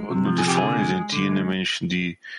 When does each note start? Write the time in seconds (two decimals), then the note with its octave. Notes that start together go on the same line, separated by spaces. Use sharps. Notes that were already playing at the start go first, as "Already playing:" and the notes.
Already playing: G#3
0.10 C3
0.26 F3
0.38 G#4
0.44 C3 G4
0.57 D3 G#4
0.78 G#3
0.95 G#3
1.12 D3
1.29 G#3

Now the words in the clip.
Und nur die Freunde sind jene Menschen, die